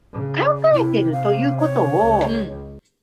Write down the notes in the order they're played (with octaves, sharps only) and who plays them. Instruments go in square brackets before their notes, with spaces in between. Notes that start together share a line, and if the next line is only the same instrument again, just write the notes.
[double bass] C#3
[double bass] C3 [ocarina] E4
[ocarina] F5
C#5
[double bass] C#2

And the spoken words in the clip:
考えてるということを、うん。